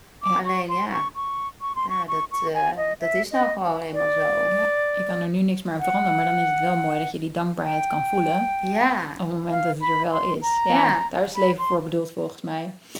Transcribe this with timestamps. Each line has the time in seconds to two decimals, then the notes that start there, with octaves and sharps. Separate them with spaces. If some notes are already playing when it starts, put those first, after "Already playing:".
0.23 D6
0.46 C#6
0.69 C6
0.92 C#6
1.15 C#6
1.61 C#6
1.76 C6
1.89 C#6
2.08 C#6
2.32 C#6
2.54 G#5
2.77 D#5
3.01 E5
3.32 D#5
3.94 D5
5.80 F#5
7.64 G5
9.50 F5
9.81 B5
10.12 C6
10.42 A#5
11.35 B5
11.58 C6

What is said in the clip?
ja. Alleen ja, ja dat, eh, dat is nou gewoon eenmaal zo. ja. Ik kan er nu niks meer aan veranderen, maar dan is het wel mooi dat je die dankbaarheid kan voelen Ja. op het moment dat hij er wel is. Ja, Ja. daar is leven voor bedoeld volgens mij.